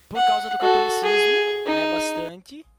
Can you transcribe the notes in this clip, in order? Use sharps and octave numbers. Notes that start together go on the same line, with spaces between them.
F#5
F#4 A4
G#4
D#4